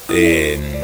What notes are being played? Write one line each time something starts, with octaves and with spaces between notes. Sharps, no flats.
E4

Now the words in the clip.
Eh,